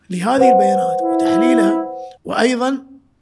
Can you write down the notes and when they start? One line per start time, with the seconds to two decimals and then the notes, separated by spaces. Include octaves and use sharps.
0.38 B4 C5 F#5
1.02 E4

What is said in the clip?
لهذه البيانات وتحليلها وأيضا